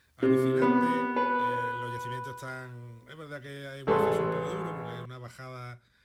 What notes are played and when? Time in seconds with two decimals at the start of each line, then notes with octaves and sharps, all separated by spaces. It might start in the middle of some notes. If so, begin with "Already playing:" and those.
0.22 C3
0.62 B3
1.16 B4
3.87 A1 G#4 A4 B4 C6